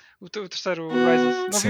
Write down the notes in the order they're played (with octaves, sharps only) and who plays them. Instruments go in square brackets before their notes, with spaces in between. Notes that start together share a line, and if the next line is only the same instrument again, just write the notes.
[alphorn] B3 [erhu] F#4